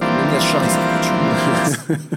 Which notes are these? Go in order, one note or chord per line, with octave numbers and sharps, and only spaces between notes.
E3 F3 G3 A#3 C4 D4